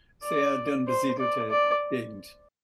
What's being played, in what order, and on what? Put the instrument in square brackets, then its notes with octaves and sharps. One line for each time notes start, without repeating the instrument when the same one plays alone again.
[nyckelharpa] D5
C5
D5
D5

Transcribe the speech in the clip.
sehr dünn besiedelte Gegend.